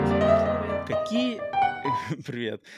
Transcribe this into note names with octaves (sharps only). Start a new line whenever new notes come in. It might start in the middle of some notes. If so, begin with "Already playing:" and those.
Already playing: F2 D3 G3 A#3
D5
D#5
E5
D#5
D5
D#5
D#5
D5
G5
F#5
B5